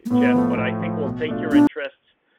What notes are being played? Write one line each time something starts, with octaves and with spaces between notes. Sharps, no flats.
A3
A2 B3
F3 A3
A2
F3 A3
B2
A3 D4 F4
B2 D4